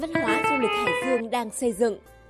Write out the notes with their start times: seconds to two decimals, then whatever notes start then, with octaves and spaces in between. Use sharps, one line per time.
0.15 E4
0.28 A4
0.44 A4
0.62 G#4
0.87 B4
1.02 F4